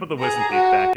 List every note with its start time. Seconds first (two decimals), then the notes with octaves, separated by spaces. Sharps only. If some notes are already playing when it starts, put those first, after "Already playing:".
0.19 G#4 A#5
0.53 F#4